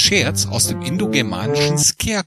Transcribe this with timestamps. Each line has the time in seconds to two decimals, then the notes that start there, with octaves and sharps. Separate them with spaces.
0.11 G2
0.63 F3
0.98 A2
1.43 D3